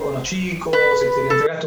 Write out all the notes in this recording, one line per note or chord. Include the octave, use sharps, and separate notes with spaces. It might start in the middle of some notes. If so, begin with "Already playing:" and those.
Already playing: C5
B4
A4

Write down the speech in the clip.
con los chicos, este, le entregaste